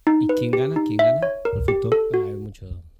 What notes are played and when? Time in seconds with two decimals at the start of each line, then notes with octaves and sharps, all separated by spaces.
0.07 D#4
0.29 B4
0.53 G4
0.76 D#4
0.99 E5
1.23 C#5
1.45 A#4
1.68 G4
1.92 A4
2.14 F#4